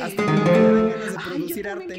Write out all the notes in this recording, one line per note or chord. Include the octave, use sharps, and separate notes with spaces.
G#3
D#3
G#3
F3
A3